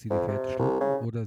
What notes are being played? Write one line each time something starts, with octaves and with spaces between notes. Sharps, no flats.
F2
C3
C2
C#3